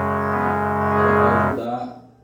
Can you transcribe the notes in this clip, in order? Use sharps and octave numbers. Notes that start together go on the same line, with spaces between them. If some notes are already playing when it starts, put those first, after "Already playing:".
Already playing: F#2 C#3 G#3
B3
G#4